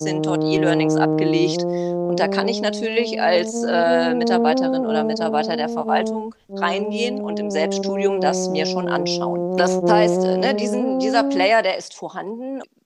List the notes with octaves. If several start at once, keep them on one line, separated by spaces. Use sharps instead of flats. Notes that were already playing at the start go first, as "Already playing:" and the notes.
Already playing: D#3
F3
G3
G#3
A3
A#3
B3
A#3
C4
A3
A3
A#3
A3
G3
G#3
G3
G3
F#3
F3
F#3
F3
F#3
G#3
C4
C#4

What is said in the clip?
sind dort E-Learnings abgelegt. Und da kann ich natürlich als äh, Mitarbeiterin oder Mitarbeiter der Verwaltung reingehen und im Selbststudium das mir schon anschauen. Das heißt, ne, diesen, dieser Player, der ist vorhanden.